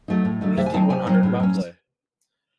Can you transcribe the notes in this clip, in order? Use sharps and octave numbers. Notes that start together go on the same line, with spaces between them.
F#3 A3 D#4
A2
F#3 A3 D#4
C3 E5
G#5
F#3 C4 D#4 A5
C3 G#5
F#3 C4 D#4
A2
F#3 C#4